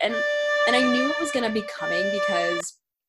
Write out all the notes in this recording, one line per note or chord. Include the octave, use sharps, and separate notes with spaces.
D5
D5